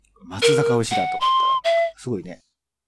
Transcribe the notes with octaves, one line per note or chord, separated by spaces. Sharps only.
A#4
F#5
C6
E5